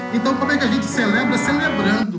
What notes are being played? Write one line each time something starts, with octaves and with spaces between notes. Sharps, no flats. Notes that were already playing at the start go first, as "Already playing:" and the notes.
Already playing: F#3 B3
A2
F#2
F#2
E3 C#4
C#3
F#3 D4
E1
C#3
E2
C#4 E4
A2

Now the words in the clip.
Então, como é que a gente celebra celebrando?